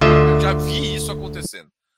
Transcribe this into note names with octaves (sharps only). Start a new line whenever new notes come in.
D2 D3 F4 D#5 E5